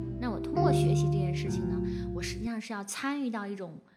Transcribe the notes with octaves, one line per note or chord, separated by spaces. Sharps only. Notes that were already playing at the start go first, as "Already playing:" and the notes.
Already playing: B1 B2 G3 E4
D2 D3 G3 F4
B1 A2 F#3